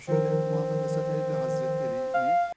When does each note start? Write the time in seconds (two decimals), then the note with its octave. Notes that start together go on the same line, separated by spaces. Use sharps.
0.08 D#3 F3 C4 A#4
2.14 F5